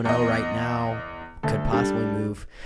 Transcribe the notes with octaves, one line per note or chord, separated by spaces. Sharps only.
E2 D#5
D2 A4
G3 D4